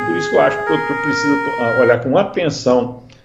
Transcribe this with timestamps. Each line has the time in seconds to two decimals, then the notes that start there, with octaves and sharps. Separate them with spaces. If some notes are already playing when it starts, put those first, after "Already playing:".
Already playing: G#4
0.66 A#4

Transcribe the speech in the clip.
Por isso que eu acho que o produtor precisa ah, olhar com atenção